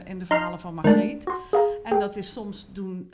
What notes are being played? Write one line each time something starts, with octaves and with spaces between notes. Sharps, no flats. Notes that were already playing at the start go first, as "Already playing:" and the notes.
D#4 C6 F6
D#3 G#3 A3 D4
F#4 C6
G#4 F5 A#5
G#4 G5